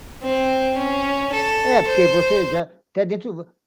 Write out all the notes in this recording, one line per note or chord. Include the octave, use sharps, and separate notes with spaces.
C4
C#4
A4
C5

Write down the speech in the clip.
É, porque você já até dentro.